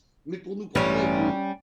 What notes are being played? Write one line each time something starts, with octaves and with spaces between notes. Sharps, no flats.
A1 G2 G3 C#4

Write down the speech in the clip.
Mais pour nous prouver que,